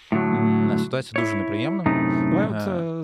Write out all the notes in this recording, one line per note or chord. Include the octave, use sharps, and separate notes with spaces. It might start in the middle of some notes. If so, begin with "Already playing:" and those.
A2 D3 F#3
E4 C#5
F#2 A2 C3 A3 D#4